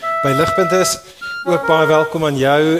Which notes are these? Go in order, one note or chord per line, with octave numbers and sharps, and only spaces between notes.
E5
F6
C#4
A#4